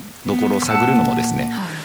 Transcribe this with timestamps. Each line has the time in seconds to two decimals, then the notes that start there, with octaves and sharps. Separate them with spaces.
0.24 B3
0.68 A#2 F#5 A5 E6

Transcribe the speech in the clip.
どころを探るのもですね、は